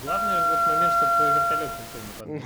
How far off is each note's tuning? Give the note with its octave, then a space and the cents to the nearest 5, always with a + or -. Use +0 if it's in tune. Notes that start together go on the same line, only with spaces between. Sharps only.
F5 -35